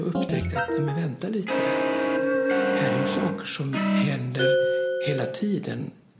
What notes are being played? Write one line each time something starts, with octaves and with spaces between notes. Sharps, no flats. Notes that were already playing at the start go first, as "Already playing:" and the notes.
F#3 G#3 C4 C#4 F4
E3 G#3 G4
F2 C#7
B4 F5 A#5 E6 G6
E4 A#4
G#4
C#4 D#4 E4 G#4 A#4 C5
G2 A3 F#5
G3 D#4 E5
F#4 C5 F#6 G7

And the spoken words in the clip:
upptäckt att, men vänta lite. Här är ju saker som händer hela tiden